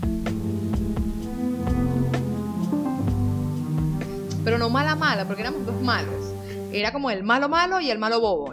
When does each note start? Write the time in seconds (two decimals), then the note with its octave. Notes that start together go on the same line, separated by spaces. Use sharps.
0.21 G2 G#3
1.24 B3
1.56 F2 C3 B3
1.91 B3
2.23 G#3
2.57 F3
2.92 G2 D3
3.59 D#3
3.92 G3
4.26 G2 D#3
4.93 F3
5.26 G3
5.60 G2 G3